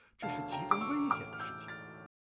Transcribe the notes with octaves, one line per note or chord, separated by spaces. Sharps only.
E1 D2 D3 F5 A5
G5 A#5
D6
C#6 E6
A1 A2 E3 D6 F6
F6
E6 G6
F6 A6